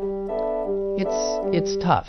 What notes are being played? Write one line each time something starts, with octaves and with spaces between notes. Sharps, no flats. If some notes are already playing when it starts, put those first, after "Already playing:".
Already playing: G3
B3 D4 A4 E5
G3
B3 D4 A4 E5
G3